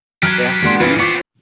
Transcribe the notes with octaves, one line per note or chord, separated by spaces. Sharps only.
F#3 G4 B4 F6 F#6 G#6
G#3 A#3 D4 F#4 C6
A#1 G2 E3 F3 B4
B3 F4 C5 C#6 D6 B6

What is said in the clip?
Ja, Ja. ledegigt.